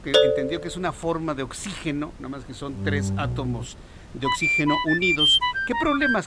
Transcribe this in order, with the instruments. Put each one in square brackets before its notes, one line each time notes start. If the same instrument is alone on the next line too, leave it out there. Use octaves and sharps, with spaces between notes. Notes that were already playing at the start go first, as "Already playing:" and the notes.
[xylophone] A4 C5 D5
[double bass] G2
B1
[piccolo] B5
D7
B5
A6
D7
G7
B5
G6
A#5
D6
G6